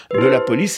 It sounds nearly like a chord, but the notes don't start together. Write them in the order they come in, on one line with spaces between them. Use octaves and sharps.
B4 G4 E4 C5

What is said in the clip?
de la police.